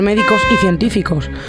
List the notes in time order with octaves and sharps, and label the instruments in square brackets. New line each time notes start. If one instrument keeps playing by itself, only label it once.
[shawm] C5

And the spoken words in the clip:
médicos y científicos.